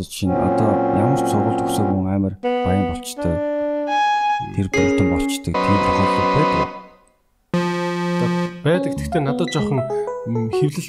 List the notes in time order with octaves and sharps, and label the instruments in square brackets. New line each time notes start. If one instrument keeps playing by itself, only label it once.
[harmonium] A#2 F#3 C4 C#4
[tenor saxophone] B3
D4
[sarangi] G#5
[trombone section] C#4 [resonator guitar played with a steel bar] G#4 A#4 [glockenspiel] C7
[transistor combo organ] F#3 B3 C#4 B4 C5 D#5
[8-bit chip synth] F3
[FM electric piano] C#4
D2
F5
B3
B6
G#3
E5
G#4
B4
A4
F#4